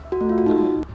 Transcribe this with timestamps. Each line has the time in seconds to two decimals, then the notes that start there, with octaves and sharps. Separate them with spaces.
0.12 F#4
0.21 A3
0.29 F4
0.38 F#4
0.46 D#4